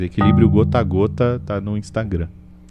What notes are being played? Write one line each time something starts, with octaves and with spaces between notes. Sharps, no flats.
F2 D3 G3 D#6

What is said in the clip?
Equilíbrio Gota a Gota tá no Instagram.